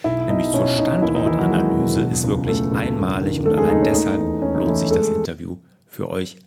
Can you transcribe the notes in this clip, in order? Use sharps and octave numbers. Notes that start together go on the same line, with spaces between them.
B1 E4 E5
B2 D#4 D#5
B2 C#4 C#5
B1 D#4 D#5
D#2 E3 E4
D#4
D#3 E3 E4
F#3 F#4
G#3
E1
B2
C#2
C#2 A3 A4
C#2
E1
D#3
D#3 A3 A4
G#3 G#4
D#2 D#4
C#4
A3 D#4
E2
A3 C#4
D#4
E3 A3 E4
G#3 A3 A4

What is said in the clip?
nämlich zur Standortanalyse, ist wirklich einmalig und allein deshalb lohnt sich das Interview für euch